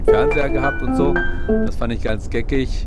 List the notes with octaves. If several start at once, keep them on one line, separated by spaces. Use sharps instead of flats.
A4
D7
E4
F#6
C4
F3
G6
A3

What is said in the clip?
einen Fernseher gehabt und so. Das fand ich ganz geckig.